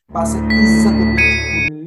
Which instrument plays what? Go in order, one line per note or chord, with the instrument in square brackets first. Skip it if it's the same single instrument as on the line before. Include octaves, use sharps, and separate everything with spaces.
[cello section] D2 A2
[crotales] B6
G#6 C#7 D#7